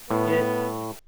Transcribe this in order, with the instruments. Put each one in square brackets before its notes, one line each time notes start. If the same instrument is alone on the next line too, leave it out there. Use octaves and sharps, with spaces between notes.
[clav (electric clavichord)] A2 [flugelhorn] B3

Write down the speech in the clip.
get-